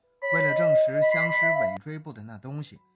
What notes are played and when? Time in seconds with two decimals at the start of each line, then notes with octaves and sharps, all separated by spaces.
0.22 C#5 B5
0.35 C#5
0.49 D#5
1.02 B5
1.11 C6
1.20 B5
1.42 E5
1.55 F5